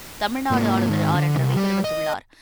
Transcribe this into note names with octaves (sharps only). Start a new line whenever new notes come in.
G#2 A#3
G#2 D#3
D3
C2
G3
D#5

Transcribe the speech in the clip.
தமிழ்நாடு ஆளுநர் ஆர். என். ரவி தெரிவித்துள்ளார்.